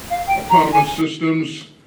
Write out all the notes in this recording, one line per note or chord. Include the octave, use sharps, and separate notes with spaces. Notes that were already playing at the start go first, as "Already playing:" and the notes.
F5
G5
A#5
G#5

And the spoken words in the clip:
autonomous systems